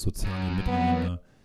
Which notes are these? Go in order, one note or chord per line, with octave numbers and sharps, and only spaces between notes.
F#2
B3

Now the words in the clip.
soziale Miteinander